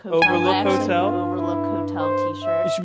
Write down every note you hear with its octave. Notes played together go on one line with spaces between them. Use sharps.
G2 G#5
C4
F4
E4
C5
E5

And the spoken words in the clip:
Hotel. Overlook I actually Hotel? Have an Overlook Hotel T-shirt. You should